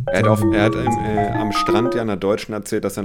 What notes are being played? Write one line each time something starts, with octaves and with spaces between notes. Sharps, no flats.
C#5
D6
E4
G#4
G#5
F5
D#4
D#6
F4
C#5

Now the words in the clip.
Er hat, auf, er hat im, äh, am Strand ja einer Deutschen erzählt, dass er